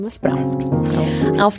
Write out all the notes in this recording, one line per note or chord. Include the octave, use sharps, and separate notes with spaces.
C#3 F#3 C4
F2 D#3 A#3
D#3 F#3 C#4 G#4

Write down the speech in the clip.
missbraucht. Auf